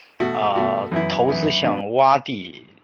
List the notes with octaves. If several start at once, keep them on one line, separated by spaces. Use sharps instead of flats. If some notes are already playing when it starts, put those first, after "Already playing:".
B2 A3 F#4
B2 A3 F#4
F#2 E3 B3 E4
F#2 E3 B3 E4
B2 F#3 B3 D4